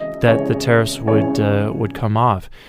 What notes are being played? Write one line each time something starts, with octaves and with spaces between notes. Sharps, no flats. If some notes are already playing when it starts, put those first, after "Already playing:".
Already playing: C#3 E3 G#3 D#5 E5
C#3 E3 G#3 C#5
C#3 E3 G#3 C#5